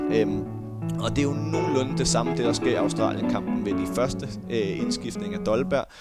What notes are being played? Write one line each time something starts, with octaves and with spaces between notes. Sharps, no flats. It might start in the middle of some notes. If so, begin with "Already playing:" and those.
Already playing: D4 F#4
E3
A2
A2
A2
E3
A2
E3
A2
E3 F#4 A4
A2
E3
E3
E3 E4 G#4
A2 D4 F#4
A2 E4 G#4
E4
E3 D4 F#4
G#2 C#4 E4
F#3
B3 D4
F#3
G#3 B3
F#3
F#3 A3 C#4
F#3
G#2
G#2
F#2
E3
F#2 G#3 B3
F#2
F#2 G#3
F#2
F#2